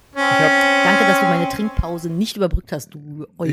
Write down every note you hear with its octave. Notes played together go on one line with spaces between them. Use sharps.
C4 C#4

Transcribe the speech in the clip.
ich habe, Danke, dass du meine Trinkpause nicht überbrückt hast, du Eule.